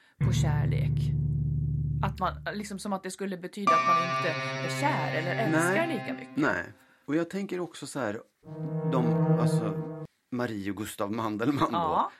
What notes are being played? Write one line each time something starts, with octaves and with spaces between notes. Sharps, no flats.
D2 A#2 D3 E3
C4 E5 D6
D#3 E3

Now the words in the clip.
på kärlek. Att man, liksom som att det skulle betyda att man inte är kär eller älskar Nej. lika mycket. Nej, och jag tänker också så här, de, alltså Marie och Gustav Mandelmann Ja.